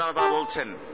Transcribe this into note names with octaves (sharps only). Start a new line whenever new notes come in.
G4 A5